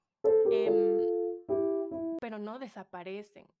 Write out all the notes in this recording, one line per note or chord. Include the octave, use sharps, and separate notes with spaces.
A4 C5
G4 A#4
F4 A4
E4 G4
E4